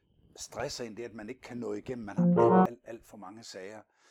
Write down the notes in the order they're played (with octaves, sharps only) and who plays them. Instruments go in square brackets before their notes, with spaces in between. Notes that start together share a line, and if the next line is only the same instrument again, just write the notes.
[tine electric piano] F3 A#3
[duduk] A#2 [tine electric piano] G#4 A#4 A#5
[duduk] F#3